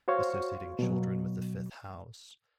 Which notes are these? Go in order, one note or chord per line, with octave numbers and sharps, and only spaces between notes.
F#4 C5 C#5 F5
B2 F#3